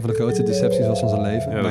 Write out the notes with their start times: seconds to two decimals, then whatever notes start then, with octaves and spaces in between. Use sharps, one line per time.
0.08 A2 A4
0.29 F#3 G#4
0.40 G#4
0.50 F#3 C#5
0.60 B4
0.71 F2 C5
0.82 E5
0.92 F2 F5
1.03 E5
1.13 F2 F5
1.34 C#3 E5